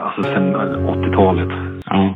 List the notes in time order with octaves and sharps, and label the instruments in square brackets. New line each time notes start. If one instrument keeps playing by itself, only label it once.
[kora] C#3
[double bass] F#2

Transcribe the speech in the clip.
alltså sen 80-talet. Så Ja.